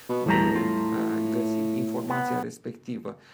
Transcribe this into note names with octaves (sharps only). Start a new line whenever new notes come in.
B2
E2 A2 G3 A#5
F4
B3